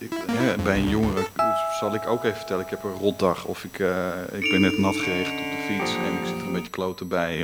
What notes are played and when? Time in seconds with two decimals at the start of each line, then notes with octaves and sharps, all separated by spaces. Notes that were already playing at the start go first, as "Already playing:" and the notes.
0.12 E4
0.29 A#3
0.40 E4
0.59 F2
0.75 B1
0.87 D2
1.03 D2
1.17 A4
1.39 E5 G#5 E6
4.42 D4 D#4 A4 C#7 D7 F7
5.03 D3 C#4 D#5 D7
5.80 F3 F#3 A#3 G4 D#6